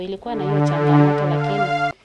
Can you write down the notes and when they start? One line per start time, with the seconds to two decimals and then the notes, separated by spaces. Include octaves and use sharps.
0.23 D3
1.27 F5